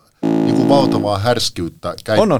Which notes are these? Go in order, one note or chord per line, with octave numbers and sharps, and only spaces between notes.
A1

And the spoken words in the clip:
niin kuin valtavaa härskiyttä käy, on, on.